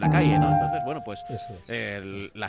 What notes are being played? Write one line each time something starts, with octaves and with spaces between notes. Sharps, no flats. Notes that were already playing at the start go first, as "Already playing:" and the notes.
D#2 D3 G#5
G5
F5
G5
F5